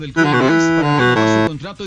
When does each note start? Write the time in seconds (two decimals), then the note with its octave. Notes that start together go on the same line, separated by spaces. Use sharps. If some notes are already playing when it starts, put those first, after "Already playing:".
0.16 E3
0.24 D3
0.33 B2
0.41 C3
0.49 E3
0.82 D3
0.99 B2
1.16 A2